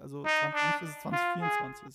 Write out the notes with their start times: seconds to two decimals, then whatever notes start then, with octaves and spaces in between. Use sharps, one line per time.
0.25 D#4
0.54 D4
1.12 F4
1.41 G#4